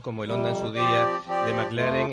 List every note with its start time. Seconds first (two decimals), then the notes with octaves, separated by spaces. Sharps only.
0.25 F2 C3 G3
0.75 F3 C4 G4 D5
1.26 F3 C4 G4 D5
1.76 F2 F3 A3 F4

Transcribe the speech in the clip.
Como el Honda en su día de McLaren.